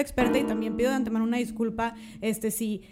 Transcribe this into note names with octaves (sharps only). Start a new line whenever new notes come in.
A3 D4 D#4 F#4 A#4 B4